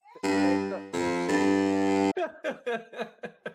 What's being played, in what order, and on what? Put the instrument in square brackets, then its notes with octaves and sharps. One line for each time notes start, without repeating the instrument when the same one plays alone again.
[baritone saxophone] G2
F2
G2